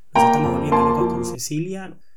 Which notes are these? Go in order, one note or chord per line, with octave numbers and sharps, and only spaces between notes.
A#3 G5 A#5
F2
A#3 A5 C6
F3